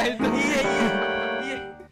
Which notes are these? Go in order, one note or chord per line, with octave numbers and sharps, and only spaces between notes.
D#2 D#3 F#3 G#3 A3 C#4
G3 A3 A#3 C#5 F#5 G5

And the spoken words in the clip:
itu. iya iya iya